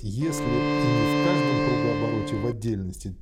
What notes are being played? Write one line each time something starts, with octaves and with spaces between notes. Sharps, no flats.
D3 C5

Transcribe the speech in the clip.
если и не в каждом кругообороте в отдельности,